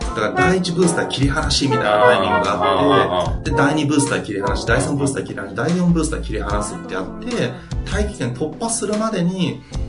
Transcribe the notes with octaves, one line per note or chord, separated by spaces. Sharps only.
F#4
G#1 G2 D#3 F#3 G#4
C#2 C3 F3 A4
B4
A#4
F2 C3 D#3 G#4
G4
C2 B2 F#3 A#4
A#4
C2 A#2 F#3 B4